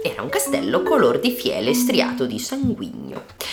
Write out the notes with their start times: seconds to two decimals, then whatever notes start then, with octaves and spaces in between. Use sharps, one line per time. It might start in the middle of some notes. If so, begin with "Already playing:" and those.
Already playing: A4
0.29 C#5
0.46 C#4
0.60 E4
0.73 F#4
0.86 A4
0.98 B4
1.68 B3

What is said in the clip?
Era un castello color di fiele striato di sanguigno.